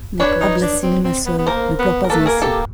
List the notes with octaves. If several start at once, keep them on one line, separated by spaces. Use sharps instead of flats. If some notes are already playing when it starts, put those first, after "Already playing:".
D4 B4 C#5
D#4
D4
C4
C4
B3
B3
A#3 A#4 C5
B3
A#4
A#3 A4 B4
A3
A#3 G#4 A#4
G4 A4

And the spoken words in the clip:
Ablassim, ma sœur, ne pleure pas ainsi.